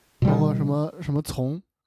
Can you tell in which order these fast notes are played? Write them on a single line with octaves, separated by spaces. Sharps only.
B2 G3 D#3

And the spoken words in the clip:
包括什么什么从，